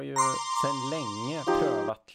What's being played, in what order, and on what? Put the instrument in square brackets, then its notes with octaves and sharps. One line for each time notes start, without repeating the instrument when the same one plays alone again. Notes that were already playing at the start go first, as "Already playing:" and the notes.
[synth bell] A#5 C6 D6
[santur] F3 D#4 G4